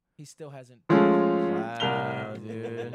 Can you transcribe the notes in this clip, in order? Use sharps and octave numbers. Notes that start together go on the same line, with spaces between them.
F3 G#3 A3 C#4 F4
C2 A#4 F7 G7